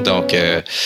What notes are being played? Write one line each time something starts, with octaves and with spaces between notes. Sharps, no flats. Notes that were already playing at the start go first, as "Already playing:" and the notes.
Already playing: B3
F#2 C#3 E3 C#4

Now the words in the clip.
Donc, euh,